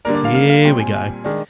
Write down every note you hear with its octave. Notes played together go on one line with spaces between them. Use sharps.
D3 G3 A#3 D4 A#4
D5
F5
F5
F5
A#2 G3 C4 G5
G#5
G#5
D#3 G#3 D4